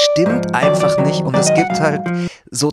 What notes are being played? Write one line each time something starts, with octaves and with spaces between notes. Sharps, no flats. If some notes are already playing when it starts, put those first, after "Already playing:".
Already playing: D5
G#2 F3
F2 D#3 F#3 D5
D5
F2 D#3 F#3
G#2 D#3 F#3 D5
D#5
F#5
G#2 D#3 F#3 F5
F3